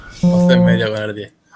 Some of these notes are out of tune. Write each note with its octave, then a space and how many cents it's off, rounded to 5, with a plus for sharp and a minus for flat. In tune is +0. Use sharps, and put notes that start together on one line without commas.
F3 +25